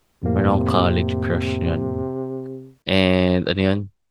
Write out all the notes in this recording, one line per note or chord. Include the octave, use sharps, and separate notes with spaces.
F2 A2 C3 A#3